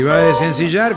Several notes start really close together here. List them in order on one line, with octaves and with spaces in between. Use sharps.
D5 B4 A#4